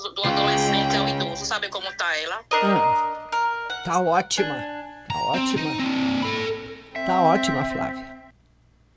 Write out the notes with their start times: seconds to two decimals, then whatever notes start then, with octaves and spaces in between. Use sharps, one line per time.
0.25 C#2 C#3 G#3 F4 G5
2.51 D4 A#4 D#5
3.32 A#4
3.70 F#5
4.37 D4 G#5
5.10 A#5
5.34 C4
5.57 D#4
5.80 C4 D4
6.23 A4 B5
6.96 C4 E5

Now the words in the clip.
do adolescente ao idoso. Sabe como tá ela? Ah, tá ótima. Tá ótima. Tá ótima, Flávia.